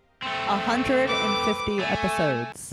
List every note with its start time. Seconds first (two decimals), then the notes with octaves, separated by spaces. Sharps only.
0.22 A3 C4
1.08 B4 D6
1.80 A3 G#5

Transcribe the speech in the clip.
150 episodes.